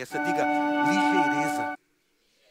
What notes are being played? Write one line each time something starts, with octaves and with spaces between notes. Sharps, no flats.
D4 F#5